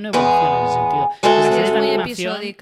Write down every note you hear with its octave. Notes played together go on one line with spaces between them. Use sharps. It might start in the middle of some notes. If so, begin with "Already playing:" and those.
E2 G#3 B3 G#4
D2 G#3 F#4 G#4 A4 E5